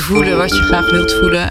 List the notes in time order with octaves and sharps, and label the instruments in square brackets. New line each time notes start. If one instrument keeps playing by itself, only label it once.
[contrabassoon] D3 [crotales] D7
[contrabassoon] C3
[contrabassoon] G2 [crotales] F6
[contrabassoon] A2
[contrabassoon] A2 [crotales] G7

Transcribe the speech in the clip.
voelen wat je graag wilt voelen.